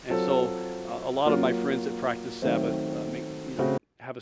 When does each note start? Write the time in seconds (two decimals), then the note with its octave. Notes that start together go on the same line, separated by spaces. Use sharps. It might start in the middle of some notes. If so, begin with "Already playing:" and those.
0.10 F#3 C4 F4 A4
1.25 F#3 A#3 F4
2.42 D#3 F#3 A3 C4
3.58 C#3 A3 C4 F#4